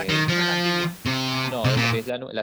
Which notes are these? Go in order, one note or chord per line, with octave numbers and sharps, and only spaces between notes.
D#3
F3
C3
C3
A#2